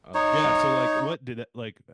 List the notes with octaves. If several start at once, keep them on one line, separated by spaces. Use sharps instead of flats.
D#4 C#5